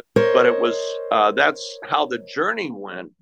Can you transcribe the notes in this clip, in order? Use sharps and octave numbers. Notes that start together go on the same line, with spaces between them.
A#4 C5 C#5 D#5